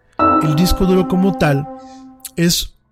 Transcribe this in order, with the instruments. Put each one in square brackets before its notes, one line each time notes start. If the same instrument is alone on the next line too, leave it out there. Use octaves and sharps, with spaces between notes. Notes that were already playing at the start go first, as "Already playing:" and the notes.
[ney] C4 [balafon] D#4 D5 [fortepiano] E6